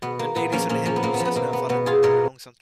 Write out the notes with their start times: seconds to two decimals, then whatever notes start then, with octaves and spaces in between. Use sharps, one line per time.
0.02 B2 B3
0.19 A#3
0.35 A#2 B3
0.52 F3 A#3 C#4
0.69 A#2 A#3 C#4
0.86 F3 A#3 C#4
0.96 B3
1.03 A#2 A#3
1.14 B3
1.20 F3
1.25 B3
1.36 B2 A#3
1.53 B3
1.69 B2 B3
1.86 F4 G#4
2.03 B2 A#4 C#5